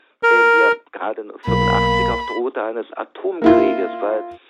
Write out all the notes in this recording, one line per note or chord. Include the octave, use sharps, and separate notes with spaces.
A#4
B1 A#3 B5
A#3 E4 F4